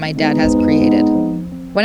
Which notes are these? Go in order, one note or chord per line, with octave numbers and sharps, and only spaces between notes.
G#3 B3 D#4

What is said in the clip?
my dad has created. One